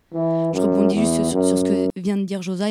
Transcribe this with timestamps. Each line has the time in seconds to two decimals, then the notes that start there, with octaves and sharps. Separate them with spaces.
0.13 E3
0.53 F#2
0.92 E2
1.31 F#2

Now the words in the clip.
je rebondis juste sur, sur, ce que vient de dire Josa.